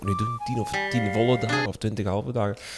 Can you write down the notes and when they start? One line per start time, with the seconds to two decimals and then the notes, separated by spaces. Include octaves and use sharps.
0.05 D6
0.40 G#5
0.73 G3
0.94 F5
1.49 D4 G#4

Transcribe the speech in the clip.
ik nu doen? Tien of tien volle dagen of twintig halve dagen?